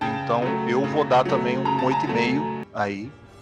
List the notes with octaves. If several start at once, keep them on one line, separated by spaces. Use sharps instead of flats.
C#3 G5 A5
F#3 A3
C#3
F#3 A3
C#3 A#5
A5
G#5 A#5
F#3 A3